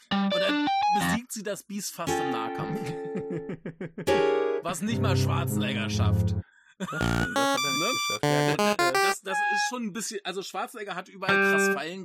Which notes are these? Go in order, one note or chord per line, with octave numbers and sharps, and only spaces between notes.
G3
D5
D4
G5
G#5
F2
C#4 F4 A4 G5
D4 E4 G4 G#4 A#4 C#5
G2 C3
G#2
F2 G#2
A#1
C#4
D6
D3
G#3
F4
G4
G#5
G3